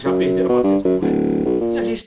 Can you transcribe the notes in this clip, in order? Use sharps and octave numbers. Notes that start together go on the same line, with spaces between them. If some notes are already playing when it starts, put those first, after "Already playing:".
F#2
B2
G2
F#2
D1
B1
A#2